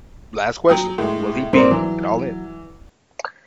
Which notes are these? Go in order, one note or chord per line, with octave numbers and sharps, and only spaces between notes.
F#3 G5 D#6
A2 G#3
G#2 C4 A#4 D5
E3 F#3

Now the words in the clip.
last question: Will he be at All In?